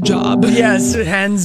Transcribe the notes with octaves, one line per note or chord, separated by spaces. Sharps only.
B2 G3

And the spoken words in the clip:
job. Yes, hands